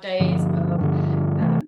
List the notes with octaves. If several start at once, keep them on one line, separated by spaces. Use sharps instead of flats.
G2 D3 F3
G2 D3 F3
C3 E3 A3